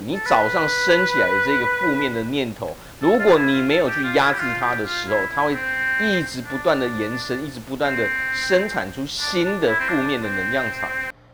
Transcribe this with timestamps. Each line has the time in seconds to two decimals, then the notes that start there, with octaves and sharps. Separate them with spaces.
0.15 A4
0.26 B4
3.02 A4
3.19 F4
3.31 D4
3.36 E4
3.52 F4
3.70 A4
3.87 G4
4.04 F4
4.21 E4
4.33 G4
4.39 F4
4.61 G4
4.85 F4
5.08 E4
5.31 E4
5.53 C4
6.45 D4
7.83 C4
9.20 D4
9.43 D4
9.67 E4
9.80 C4
9.89 D4
10.23 C4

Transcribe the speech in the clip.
你早上升起来的这个负面的念头，如果你没有去压制它的时候，它会一直不断的延伸，一直不断的生产出新的负面的能量场。